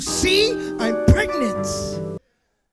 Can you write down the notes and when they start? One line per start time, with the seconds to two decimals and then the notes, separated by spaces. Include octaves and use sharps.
0.06 F1 D#4 G4 G#4 C6 D#6
0.50 G6
0.79 F#4 G#4 D5 A5 F#6
1.28 D5 B5 D6 A6
1.55 G2 D3
1.93 E3